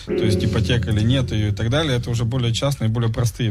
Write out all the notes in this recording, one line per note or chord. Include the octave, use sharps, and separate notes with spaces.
F2 G#2 C#3 F3 F#3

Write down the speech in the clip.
то есть ипотека или нет ее и так далее, это уже более частные, более простые